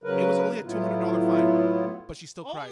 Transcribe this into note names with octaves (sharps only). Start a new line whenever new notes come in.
C#3 F#3 A#4 B4
A2 F#3 B3 E4 F4